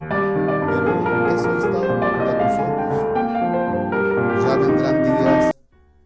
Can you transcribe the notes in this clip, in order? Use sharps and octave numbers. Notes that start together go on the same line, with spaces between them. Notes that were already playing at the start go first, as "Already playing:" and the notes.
Already playing: D#2
G3 D5
D#3
D5
G2
A#4
F3 G#4
A#4
A#2
G#4
A#1
A#4
G3 G#4
C5
A#2
D5
C2
D#5
G#3 F5
G#5
D3
G5
D2
A#3 G5
F5
F3
C5
G2
C5
G3 A#4
A#4
A#2
G4
A#1
G4
D#3 D#4
D#4
C3
D4
F2
D#4